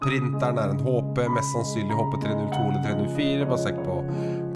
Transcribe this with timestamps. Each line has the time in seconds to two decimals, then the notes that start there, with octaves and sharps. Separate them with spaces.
0.01 C#3 D#6
0.33 G#3
0.64 C#3
0.96 G#3
1.26 C#3 B5
1.57 G#3
1.89 C#3 A#5
2.21 G#3
2.52 C#3 F#5
2.83 F3 G#3
3.15 C#3 D#5
3.41 C#5
3.46 F3 G#3 D#5
3.78 C#3 C#5
4.08 F3 G#3